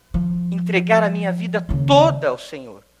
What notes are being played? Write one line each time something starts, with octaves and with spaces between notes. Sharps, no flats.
F3
D#2 C#3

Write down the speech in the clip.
entregar a minha vida toda ao Senhor,